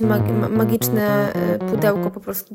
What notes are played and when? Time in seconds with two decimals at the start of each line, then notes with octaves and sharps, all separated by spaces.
0.03 A#2
0.19 G#2
0.28 A#2
0.55 A#2
0.81 B2
1.08 C#3
1.35 F3
1.61 F#3
1.75 C#3
1.78 D#3
1.96 F3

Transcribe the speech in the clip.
mag magiczne e, pudełko po prostu